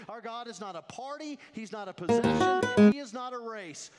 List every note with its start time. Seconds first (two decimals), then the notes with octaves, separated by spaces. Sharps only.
2.09 A#3
2.24 D#2
2.40 F#4
2.63 B4
2.77 G#3